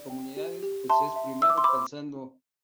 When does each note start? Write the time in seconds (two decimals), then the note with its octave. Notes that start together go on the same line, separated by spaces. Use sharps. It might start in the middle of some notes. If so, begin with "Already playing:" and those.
Already playing: D5
0.10 G5
0.37 G4
0.63 G4
0.89 E5 A5 C6
1.16 E5
1.42 E5 E6
1.50 D6
1.58 C6
1.64 C5 B5 D6